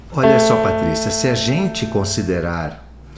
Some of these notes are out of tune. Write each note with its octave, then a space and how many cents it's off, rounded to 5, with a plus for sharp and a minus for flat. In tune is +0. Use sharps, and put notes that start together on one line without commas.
A3 +10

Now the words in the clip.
Olha só, Patrícia, se a gente considerar